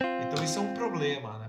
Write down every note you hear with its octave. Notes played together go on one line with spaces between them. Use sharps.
C4 F4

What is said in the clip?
Então isso é um problema, né?